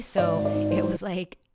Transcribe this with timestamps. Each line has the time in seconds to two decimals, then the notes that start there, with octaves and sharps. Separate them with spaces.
0.18 G#1 D5
0.36 G#1
0.45 D5
0.54 G#2
0.71 E3 C5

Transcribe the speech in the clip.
So it was like